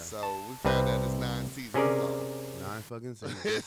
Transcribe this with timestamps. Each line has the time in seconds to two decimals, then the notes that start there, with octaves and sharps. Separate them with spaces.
0.23 A5
0.65 C2 C3 C4 B4
1.74 C3 C#4 G#4 A#4 D5